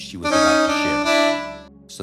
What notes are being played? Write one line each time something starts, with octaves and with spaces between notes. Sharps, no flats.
D4
C#4 D#4
D4
D4 E4